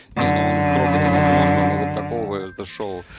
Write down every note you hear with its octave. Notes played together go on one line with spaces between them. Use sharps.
F#2 D3